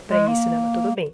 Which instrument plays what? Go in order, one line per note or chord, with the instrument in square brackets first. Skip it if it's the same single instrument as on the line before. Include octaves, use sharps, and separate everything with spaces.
[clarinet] G#3
A#3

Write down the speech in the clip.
pra isso, né? Mas tudo bem.